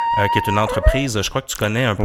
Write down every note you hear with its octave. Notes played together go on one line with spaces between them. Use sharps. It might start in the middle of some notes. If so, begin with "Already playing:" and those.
Already playing: A#5
B4
C#5
D#5
E5